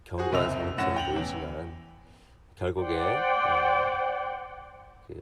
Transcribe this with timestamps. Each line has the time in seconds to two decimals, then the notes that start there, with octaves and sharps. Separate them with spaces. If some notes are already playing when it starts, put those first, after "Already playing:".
0.18 F#4 G#4 C5
0.32 F#1 C2 C4 D#5 E6 F7
0.78 F#2 A2 C#4 F#5 A#6 E7
0.96 G5 F7 F#7
1.16 E2
2.80 C5 D5 F#5 G5